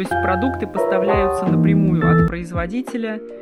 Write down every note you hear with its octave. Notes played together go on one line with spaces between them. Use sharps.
F2 F4 F5 G#5 G6
F4 A#4 B4 C#5 E5 A#5
G4 C#5 F#5 A5 C6 D#6
E3 A#3 D#4
C#2 E3 B3 A4 E6 A6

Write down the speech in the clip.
есть продукты поставляются напрямую от производителя